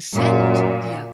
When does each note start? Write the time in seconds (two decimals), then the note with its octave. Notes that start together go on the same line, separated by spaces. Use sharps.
0.15 F#2 A#2